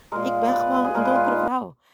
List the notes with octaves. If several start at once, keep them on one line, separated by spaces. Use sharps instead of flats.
A#2 G#3 A#4
B4 D5
B4
G#4
A#2 G#3 A#4
B4
F4
D#4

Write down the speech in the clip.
Ik ben gewoon een donkere vrouw.